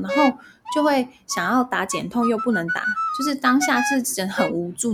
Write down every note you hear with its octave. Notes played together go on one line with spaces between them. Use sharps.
C#5
A5
B5
C#6
C#6
D#6
E6
F#6
F#6
F#6
E6
D#6
E6
D#6
F#5
G#5
C#5